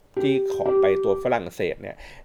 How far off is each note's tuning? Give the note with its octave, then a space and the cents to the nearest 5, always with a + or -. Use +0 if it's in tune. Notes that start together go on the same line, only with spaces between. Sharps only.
G4 -10
G4 -20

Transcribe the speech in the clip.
ที่ขอไปตัวฝรั่งเศสเนี่ย